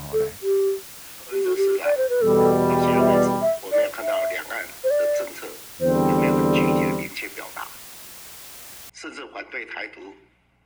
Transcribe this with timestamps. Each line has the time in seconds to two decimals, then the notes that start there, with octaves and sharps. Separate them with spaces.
0.13 A4
0.43 G4
1.32 G4
1.45 F#4
1.57 G4
1.84 D5
1.97 C5
2.09 B4
2.22 E2 B2 G3 A4
2.99 E5
3.11 D5
3.42 E5
3.72 D5
4.02 E5
4.84 C5
4.91 D5
5.80 E2 D3 G3 C4 C5